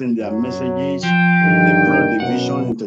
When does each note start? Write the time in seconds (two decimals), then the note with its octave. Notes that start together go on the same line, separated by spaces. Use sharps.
0.22 F#2 F#3
1.03 F3 G5
1.42 G2 D3 D#3
2.20 F#2 B2 F#5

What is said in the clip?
in their messages. They brought the vision into